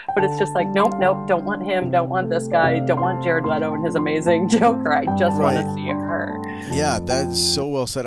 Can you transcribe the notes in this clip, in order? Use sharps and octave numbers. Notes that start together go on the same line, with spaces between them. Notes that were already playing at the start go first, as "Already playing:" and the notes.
G5
D3 A5
A5
G3 A5
C6
F5
D3 G5
D4
C3
A3
D5
C3 F5
C6
C4 A5
A2 C6
G5
A5
F3
C6
A2 A5
C4
G2 G5
A5
D3 G5
A5
D4 C6
C6
A3 A5
F2 A5
F3 G5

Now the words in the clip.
But it's just like, nope, nope, don't want him. Don't want this guy. Don't want Jared Leto and his amazing Joker. I just right. want to see her. Yeah, that's so well said.